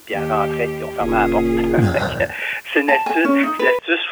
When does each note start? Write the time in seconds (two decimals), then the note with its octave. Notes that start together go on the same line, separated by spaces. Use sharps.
0.10 D#2 G4
1.00 F#1 A#2 C#4 G#4
2.88 A5
3.06 G#5
3.25 C#4
3.43 D#4
3.59 B4